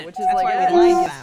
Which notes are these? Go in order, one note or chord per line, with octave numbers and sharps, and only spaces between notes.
F#5
F4